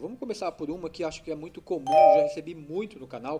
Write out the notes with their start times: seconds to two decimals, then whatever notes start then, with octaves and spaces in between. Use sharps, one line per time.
1.87 G5
1.92 D#5
1.98 D5